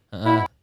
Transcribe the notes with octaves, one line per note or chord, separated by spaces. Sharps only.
B2 E4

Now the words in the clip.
heeh.